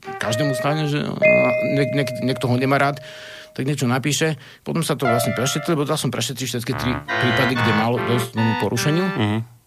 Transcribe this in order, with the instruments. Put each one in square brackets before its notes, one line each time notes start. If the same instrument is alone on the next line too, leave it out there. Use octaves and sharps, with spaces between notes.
[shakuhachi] G4
D#5
G4
[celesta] D#5 C7 D#7
[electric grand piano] D5 E5 F5
[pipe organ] D2
A2 F4 B4 B5 G6 A#6
G#2 D#3 A5 C#6 F#6 A6
F3 G3 A3
B3 A5 A#5
G3 A5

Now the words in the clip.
každému stane, že niek, niek, niekto ho nemá rád, tak niečo napíše. Potom sa to vlastne prešetrilo, lebo dal som prešetriť všetky tri prípady, kde malo dojsť k tomu porušeniu. Mm.